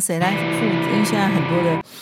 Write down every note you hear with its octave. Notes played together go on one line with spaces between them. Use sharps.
E3 G3